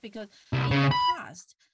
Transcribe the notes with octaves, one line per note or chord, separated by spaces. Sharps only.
C2
C#3
B5